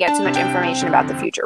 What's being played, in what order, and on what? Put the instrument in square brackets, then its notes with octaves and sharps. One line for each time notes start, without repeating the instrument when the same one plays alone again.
[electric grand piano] D4 A5
C3
G5
C2
C4
D3
F2